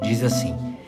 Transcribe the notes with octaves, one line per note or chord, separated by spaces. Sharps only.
B2 A3 C4 E5
B2 B3 E5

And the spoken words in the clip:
Diz assim: